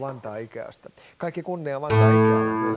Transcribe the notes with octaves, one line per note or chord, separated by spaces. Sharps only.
A2